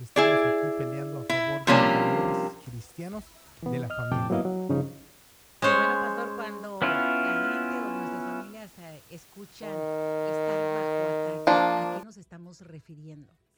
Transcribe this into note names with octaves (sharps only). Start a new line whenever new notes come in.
E4 G#4 D5
E4
C3 F3 G3 A#3 C#4 D4
E3 B3
D#5 F6
F2 A2 C3 G5 A5 D6
F#3 A#3 B3 E4 D#5 F5
F#3
G2 C#3 F3 C#4 D#4
G#3 C#4 C5 C#5
B3 C#4 E4 F4
D#3
F3 A#3 D4